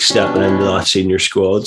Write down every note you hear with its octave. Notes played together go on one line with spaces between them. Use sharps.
G3 C#4
B2 D4
E4
C#4 D4
A#3